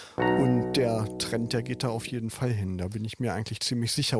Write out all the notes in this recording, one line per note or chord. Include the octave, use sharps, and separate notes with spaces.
B1 F#4 A#5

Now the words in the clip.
Und der Trend, der geht da auf jeden Fall hin. Da bin ich mir eigentlich ziemlich sicher.